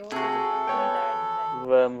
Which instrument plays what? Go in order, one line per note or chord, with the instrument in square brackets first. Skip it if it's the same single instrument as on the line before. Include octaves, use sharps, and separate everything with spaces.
[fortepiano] C3 [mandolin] F#4 G#4 [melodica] A4
[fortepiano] B3 C#5 G5